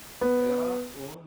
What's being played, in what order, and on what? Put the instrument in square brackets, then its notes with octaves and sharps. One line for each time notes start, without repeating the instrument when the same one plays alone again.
[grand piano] B3